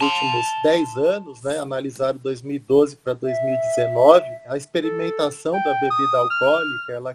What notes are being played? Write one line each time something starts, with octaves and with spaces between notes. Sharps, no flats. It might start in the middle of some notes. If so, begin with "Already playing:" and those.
A5 C6
E5
A4
G5
D#6
F6